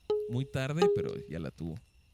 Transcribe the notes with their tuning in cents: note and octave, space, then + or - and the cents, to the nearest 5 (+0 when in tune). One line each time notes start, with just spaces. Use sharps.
G#4 +25
G#4 -35